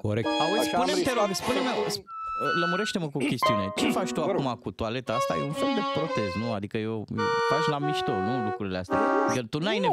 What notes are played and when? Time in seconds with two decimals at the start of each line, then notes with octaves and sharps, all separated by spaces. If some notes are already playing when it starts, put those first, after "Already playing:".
0.24 D#4 A#4 D5 G#5 G#6
1.02 F4
1.40 A3 F4 F#4 G#4 A4 B4
2.09 E6
2.45 F#6
3.43 D#5 C6
3.76 A#3 B3 F#4
5.10 C#5
5.54 C#4
6.09 C5
7.18 A#4 D6 F#6
7.82 F#4
8.90 C#4 D#4 G4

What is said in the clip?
Corect. Auzi, Așa am spune-mi, te rog, riscat spune-mi, să pun- sp- lămurește-mă cu o chestiune. Ce faci tu Vă rog. acum cu toaleta asta? E un fel de protez, nu? Adică eu, eu faci la mișto, nu? Lucrurile astea. Nu știu, Adică tu n-ai nu.